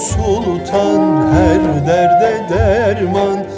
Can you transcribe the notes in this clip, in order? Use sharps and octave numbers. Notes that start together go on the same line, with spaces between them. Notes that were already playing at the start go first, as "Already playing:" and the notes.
F2
D#4
F5